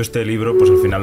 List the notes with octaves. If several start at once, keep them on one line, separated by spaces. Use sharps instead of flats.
F#4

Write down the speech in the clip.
este libro, pues al final